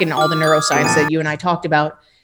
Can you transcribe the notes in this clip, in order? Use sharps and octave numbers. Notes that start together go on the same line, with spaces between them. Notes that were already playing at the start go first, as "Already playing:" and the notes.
F4 D6 F6
D#6 G#6
C#3 B3 G4 C#7
F2 A#2 E3 A5 A6 D#7